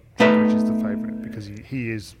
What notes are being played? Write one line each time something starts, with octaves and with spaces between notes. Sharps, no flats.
A3 B3 D#4 B4 E5